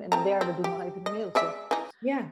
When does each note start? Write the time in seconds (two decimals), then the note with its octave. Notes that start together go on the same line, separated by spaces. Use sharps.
0.12 C4 A5 A#5
0.41 C4
0.64 G4
1.06 D#5
1.35 G#3 D5 E5
1.71 E3 D#4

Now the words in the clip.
En de derde doet nog even een mailtje. Ja.